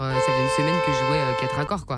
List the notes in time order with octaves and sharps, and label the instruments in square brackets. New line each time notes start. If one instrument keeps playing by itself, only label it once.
[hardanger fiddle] A4 C5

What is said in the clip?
euh, ça faisait une semaine que je jouais quatre accords, quoi.